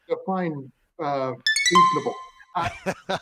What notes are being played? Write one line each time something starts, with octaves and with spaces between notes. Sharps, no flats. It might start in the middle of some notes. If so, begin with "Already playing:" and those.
A6
C#7
B6
C6